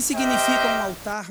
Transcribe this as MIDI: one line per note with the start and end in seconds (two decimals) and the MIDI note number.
0.15 0.91 67
0.15 0.91 70
0.15 0.91 72
0.15 0.91 75
0.15 0.91 76
0.15 0.91 79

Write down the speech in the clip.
significa um altar